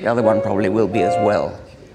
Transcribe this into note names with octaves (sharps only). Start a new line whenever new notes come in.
F4 F#4 G#4 C#5
A2 D3 D#3 F3 F#3
C5 D5 F5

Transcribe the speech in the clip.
the other one probably will be as well.